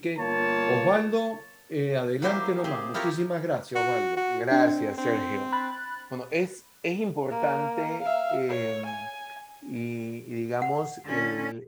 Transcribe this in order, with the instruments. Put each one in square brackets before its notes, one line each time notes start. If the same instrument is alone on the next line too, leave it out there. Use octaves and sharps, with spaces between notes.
[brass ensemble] G1 A#3 F4 C#5 A5
[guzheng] F#3 A#3 E4 G4 C5
C4 G4 G#4
E4 F4 G4 A#4 C#5
[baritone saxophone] F#4
F#4
[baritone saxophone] C4 [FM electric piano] D4
[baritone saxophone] C4
[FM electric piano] B5 F#6 A6
[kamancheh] A#3
E5 F5
C#5
G#5
[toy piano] F#5
[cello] D3 C#4